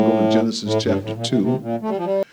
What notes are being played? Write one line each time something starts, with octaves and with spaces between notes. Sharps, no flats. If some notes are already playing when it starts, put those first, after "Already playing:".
Already playing: A2
A2
G2
A2
A#2
C3
C3
A#2
A3
G3
F3
G3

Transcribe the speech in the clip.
to go to Genesis chapter 2.